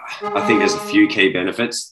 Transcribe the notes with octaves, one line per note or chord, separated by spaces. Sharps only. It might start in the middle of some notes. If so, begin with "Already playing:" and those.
G#3 G#4
A4
G#3 G#4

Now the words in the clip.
I think there's a few key benefits.